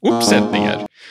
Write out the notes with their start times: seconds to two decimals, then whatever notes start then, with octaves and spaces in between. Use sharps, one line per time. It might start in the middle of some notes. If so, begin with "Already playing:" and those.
0.10 A#2
0.27 G#2
0.52 G#2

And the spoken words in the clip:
Oppsetninger!